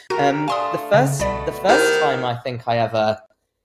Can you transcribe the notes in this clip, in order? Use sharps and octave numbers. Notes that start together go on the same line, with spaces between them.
F#4 G4 A#4
A3 D4 F5 G#5 C6 D#6
C#3
C2 B2 A3 D5
D#3 E4 G4 C5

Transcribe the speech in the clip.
Um, the first the first time I think I ever